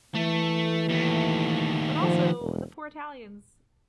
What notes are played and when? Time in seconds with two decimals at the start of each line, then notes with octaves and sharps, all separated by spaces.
0.15 E3 A3
0.89 D#2 A3
2.02 F3
2.40 E1